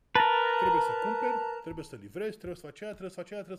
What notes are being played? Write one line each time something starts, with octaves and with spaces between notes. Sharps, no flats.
A#4 B4 A5 A#5